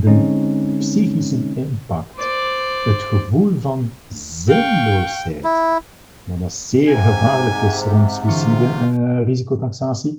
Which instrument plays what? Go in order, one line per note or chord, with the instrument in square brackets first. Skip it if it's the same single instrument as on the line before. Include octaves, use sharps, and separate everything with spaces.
[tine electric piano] D3 G#3 C4 C#4 D#4
[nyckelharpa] C5 D5
[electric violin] F5 C#6 [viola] G5
[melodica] E4
[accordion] G#2 C3 [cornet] G#5
[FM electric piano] D3 E3 C#6 [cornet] F4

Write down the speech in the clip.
de psychische impact, het gevoel van zinloosheid, wat dat zeer gevaarlijk is rond suïcide-risicotaxatie,